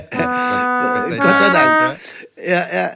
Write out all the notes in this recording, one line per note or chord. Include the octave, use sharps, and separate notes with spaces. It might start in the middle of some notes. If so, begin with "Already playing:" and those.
B3
C#4
D#4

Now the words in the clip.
Ja, Gott, Gott sei Dank. du? Ja, ja, ja.